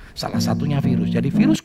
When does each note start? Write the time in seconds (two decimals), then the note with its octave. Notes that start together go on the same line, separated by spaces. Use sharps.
0.34 G#2 F3 A#3
0.83 G#2 F3 A#3
1.34 D#3 G#3 B3 D#4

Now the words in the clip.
salah satunya virus. Jadi virus